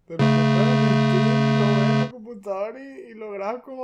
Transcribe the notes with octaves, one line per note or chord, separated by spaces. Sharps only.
C#3 A3